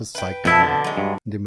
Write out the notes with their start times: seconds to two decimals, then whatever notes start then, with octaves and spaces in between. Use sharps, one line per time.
0.15 B4 G5
0.45 F2 B2 B3 E4 A5
0.62 D3
0.84 F#3 G#3
0.98 G2